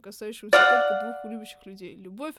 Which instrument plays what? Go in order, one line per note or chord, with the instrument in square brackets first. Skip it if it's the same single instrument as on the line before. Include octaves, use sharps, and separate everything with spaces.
[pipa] D5 F5 F#5